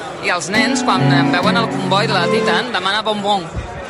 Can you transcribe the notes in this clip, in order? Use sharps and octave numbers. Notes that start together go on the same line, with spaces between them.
A3 B3 C#4
C#3
F#3
A3 C5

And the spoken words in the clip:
i els nens, quan veuen el comboi de la Titan, demana bonbon.